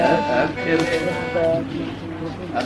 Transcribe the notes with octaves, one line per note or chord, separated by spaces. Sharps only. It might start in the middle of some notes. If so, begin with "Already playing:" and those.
D4
B3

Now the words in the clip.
હક છે આ